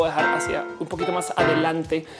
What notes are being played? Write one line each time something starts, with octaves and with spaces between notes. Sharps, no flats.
A3 C4 F4 B4 F5 A#5
A4 F#5
A2 C3 D#3 F3 G3 A3